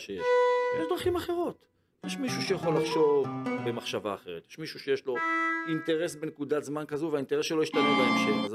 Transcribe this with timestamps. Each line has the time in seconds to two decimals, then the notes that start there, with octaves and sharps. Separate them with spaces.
0.19 B4
2.04 F#3
2.28 C3
2.46 D#2
2.63 E3
2.76 A#4
2.91 B5
3.24 C3
3.46 B3
3.58 B2
5.15 E4
7.74 A2 C3 C#4 C6 D6